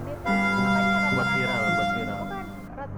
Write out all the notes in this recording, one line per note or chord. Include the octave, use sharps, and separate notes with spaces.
G3 C#4 B4 F5